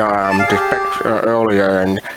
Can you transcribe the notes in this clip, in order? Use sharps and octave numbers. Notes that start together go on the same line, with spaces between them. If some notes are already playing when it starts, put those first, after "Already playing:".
D5
A5
F5
G#4
G4